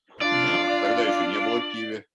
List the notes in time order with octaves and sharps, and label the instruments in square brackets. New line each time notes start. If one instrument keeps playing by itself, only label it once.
[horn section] D4 [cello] F4 F5 [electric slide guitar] D5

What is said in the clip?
Угу. Тогда еще не было Киви.